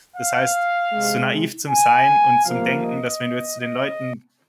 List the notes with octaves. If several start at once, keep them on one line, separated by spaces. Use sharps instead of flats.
F5
G#3
C3
G#5
C3 F3 A#3 F5
D#5
D#5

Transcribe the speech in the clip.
Das heißt, so naiv zum Sein und zum Denken, dass wenn du jetzt zu den Leuten